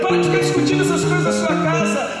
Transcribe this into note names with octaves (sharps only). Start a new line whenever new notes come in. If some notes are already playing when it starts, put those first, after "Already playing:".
Already playing: A#4
F3 F4
D#3
A#4
D3
C3 D4
D3
G4
F3
D#3 G#4
G#3 C5
F3 D#4
D#3
A#4
G#3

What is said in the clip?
Para de ficar discutindo essas coisas na sua casa.